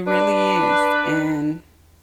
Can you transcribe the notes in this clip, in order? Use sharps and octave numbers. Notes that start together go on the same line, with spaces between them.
D4 B4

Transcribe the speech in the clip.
really is, and